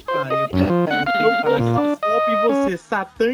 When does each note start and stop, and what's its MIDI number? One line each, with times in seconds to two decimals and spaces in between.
0.08 0.22 72
0.30 0.45 75
0.53 0.65 42
0.70 0.85 53
0.91 1.03 78
1.06 1.42 77
1.46 1.57 70
1.60 1.77 46
1.77 1.94 62
2.03 2.46 75
2.49 2.68 61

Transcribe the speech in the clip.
pariu. Cara, tem Eu que parar. golpe em você, Satã